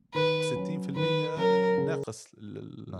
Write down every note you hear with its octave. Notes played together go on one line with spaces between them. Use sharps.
D#3 B4
F#3 C#4
D#3 B4
F#3 C#4 A#4
C#3